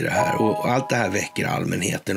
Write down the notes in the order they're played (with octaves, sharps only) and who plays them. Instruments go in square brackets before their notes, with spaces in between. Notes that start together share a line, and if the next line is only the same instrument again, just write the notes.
[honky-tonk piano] D#5 G#5 B5